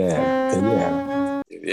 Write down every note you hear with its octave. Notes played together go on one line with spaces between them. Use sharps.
C4
C#4
C#4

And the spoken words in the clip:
era, ele era. Ele